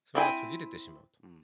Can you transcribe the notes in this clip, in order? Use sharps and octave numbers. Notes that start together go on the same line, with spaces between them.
C4 E4 G5 G#5